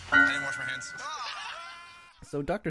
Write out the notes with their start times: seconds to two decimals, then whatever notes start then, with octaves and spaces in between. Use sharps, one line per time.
0.12 F6 F#6 A#6 B6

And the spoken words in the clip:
I didn't wash my hands. Ah! So, Dr.